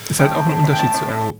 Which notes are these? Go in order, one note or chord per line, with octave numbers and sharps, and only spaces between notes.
A2 G5
A2
A2
A2
G5
A2 A5
A2
A2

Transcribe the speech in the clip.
Ist halt auch ein Unterschied zu Arrow.